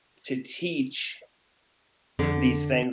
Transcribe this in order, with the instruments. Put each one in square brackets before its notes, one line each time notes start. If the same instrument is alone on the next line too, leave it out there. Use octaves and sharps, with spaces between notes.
[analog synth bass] F2 [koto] D3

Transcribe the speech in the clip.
to teach these things?